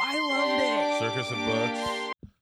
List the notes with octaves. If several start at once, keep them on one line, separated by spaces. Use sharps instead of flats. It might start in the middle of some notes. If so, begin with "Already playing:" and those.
Already playing: C6
D4 G4
D6
A#3 D4 G4
C6